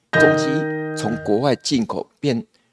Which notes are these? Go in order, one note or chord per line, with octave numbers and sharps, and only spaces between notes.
D#3 D#5 G6 A#6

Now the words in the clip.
中鸡从国外进口变